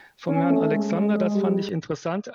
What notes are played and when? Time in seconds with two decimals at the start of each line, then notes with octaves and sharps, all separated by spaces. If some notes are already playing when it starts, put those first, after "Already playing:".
0.28 C#4
0.50 A3
0.71 G#3
0.93 G#3
1.14 G#3
1.35 G3